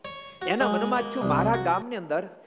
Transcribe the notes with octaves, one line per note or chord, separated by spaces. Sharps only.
C#5
F#4
G#3
A#3
C2
F#4